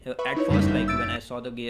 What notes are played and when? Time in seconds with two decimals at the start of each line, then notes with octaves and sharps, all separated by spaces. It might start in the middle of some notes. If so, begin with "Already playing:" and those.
0.19 B4 E5 B5 C#6
0.36 D#4 E4 C#5
0.49 F2 C#3 G3 D4 D#4 B6
0.64 G1 F#2 A#3 E5 G6
0.88 E6 A6 D7